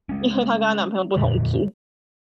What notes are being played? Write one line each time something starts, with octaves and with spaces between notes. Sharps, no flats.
G#3 C#4
F2 A#2 D3 F#3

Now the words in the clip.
因为她跟她男朋友不同组。